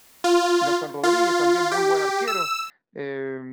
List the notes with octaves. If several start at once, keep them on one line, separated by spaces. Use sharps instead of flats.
F4
F4
G4
E6